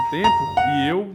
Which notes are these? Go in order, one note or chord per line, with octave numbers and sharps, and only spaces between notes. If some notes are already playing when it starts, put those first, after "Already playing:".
Already playing: A#5
A#5
F#5